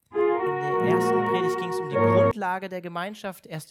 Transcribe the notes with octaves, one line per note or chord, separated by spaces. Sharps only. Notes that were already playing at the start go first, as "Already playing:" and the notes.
F4 G#4
F#4 A#4
A#2 F3 G#3
G#2 F3 A#3 A#4 C#5